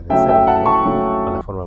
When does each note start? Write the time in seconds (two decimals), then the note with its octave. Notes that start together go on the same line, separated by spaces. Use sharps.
0.10 C#3 F#3 A3 E5 G5
0.28 E5 G5
0.47 F#5 A5
0.66 A5 C#6
0.85 C#3 F#3 A3